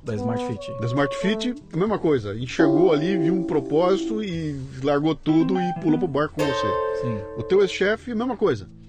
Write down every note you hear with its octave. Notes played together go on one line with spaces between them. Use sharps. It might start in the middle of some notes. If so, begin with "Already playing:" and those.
B3
C#5
A3
C#4 E4 F4 G4
E4
C4
G5
E3
B3
D#4 A4 C5 C#5